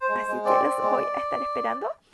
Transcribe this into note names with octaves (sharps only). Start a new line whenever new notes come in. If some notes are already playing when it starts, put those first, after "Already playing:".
Already playing: C5
G#3
G#3
C4 D5
C4
G#3